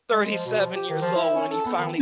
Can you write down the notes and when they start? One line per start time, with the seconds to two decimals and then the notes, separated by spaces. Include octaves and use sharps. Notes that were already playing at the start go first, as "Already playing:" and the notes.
0.12 G#3
0.30 F3
0.46 B2
0.59 F3
0.75 G4
0.90 D#3
1.01 F3
1.15 E4
1.35 C#4
1.51 A4
1.66 B3
1.78 D#3